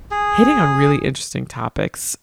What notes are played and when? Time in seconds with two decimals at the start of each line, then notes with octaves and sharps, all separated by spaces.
0.11 G#4